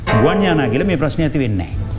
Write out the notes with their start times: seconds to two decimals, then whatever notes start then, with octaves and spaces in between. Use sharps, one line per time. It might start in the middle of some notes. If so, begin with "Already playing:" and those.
0.07 G#3 A3 F#4 C5 C#5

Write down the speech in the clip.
ගුවන්යානා කියල මේ ප්‍රශ්න ඇති වෙන්නේ.